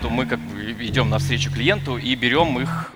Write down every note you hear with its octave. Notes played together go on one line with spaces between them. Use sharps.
D#2
F#1
B2 E3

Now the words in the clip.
то мы как бы идем навстречу клиенту и берем их,